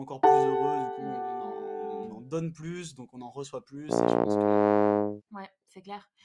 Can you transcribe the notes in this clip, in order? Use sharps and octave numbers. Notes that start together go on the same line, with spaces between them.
G4 A4 F#5 A5
A#1
G#2